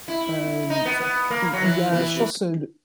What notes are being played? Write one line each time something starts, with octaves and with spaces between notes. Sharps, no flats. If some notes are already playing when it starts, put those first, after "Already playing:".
E4
D#4
B3
B3
A#3
F#3
E3
E3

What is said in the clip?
Il y a, je, pense,